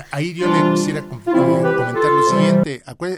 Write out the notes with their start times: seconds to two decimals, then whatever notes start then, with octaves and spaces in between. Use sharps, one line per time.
0.40 C3 E3 G3 D4 F4
1.27 F4
1.33 C3 E3 G3 C4 E4
1.63 G4 B4
1.94 F4 A4
2.26 C3 E3 G3